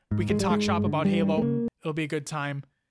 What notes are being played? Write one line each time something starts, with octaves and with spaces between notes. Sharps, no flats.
G#2
G#2 G#3
G3
G#2 G#3
G2
D3
G2 G3
G2
A3
C#3 A#3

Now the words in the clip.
We can talk shop about Halo. It'll be a good time.